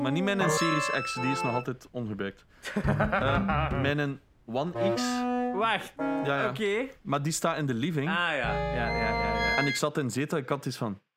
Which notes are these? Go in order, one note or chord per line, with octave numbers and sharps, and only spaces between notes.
D#3 C#5 D5 C6
E6
F3 A4
G#2 D3
A3
A1 E3
G3
C#2
F#2 B2
A#2
B3
C3 D#3 C#4
A#1 C#3 E3 G#4 D5
A#3 C7
G#6 C7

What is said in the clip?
Maar niet mijn Series X, die is nog altijd ongebruikt. Ehm, mijn One X, Wacht, ja, ja. oké. maar die staat in de living. Ah ja, ja, ja, ja. ja. En ik zat in zetel, ik had iets van,